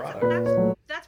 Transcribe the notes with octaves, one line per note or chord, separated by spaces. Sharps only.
A#2 B4
C#5
F#3 A3